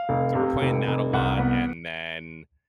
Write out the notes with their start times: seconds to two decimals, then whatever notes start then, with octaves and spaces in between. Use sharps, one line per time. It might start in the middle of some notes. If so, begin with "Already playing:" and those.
Already playing: F5
0.09 F1
0.35 C3
0.62 F1
0.87 F1
1.13 C2 F#5
1.39 B3